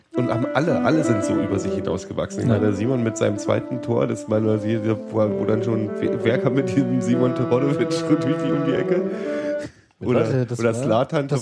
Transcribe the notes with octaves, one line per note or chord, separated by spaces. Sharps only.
E4
D4
B3
C4
D4
E4
D4
E3
F#3
G3
G3
A3
B3
C4
E4
D4
E4
D4
C4
A3
A3
G3
F#3
G3
A3
G3
F#3
G3
F#3
F#3
E3
F#3
F#3
G3
A3
D4
D4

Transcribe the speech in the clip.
und haben alle, alle sind so über sich hinausgewachsen. Ich Ja. meine, Simon mit seinem zweiten Tor, das sie- wo, wo dann schon, wer kam mit diesem Simon Terodowitsch durch die, um die Ecke? Oder, das oder war- Slatan das-?